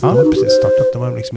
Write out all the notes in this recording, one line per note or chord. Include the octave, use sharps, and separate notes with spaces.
F#4
B4
D#4
G4
C5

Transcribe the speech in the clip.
Ja. de har precis startat. De har liksom